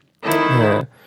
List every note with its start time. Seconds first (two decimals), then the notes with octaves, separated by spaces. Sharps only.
0.24 D#3 E4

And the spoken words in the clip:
Eh,